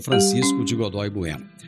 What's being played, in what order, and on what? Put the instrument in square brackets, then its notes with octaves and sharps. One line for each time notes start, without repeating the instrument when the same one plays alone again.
[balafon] G3 G4
C#4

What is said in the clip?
Francisco de Godoy Bueno.